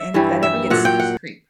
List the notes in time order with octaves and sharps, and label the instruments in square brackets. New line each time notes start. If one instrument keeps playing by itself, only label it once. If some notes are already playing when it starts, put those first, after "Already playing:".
Already playing: [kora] E5
G2 E3 G3
E5
A#2 F#3 F#5
G5
F#5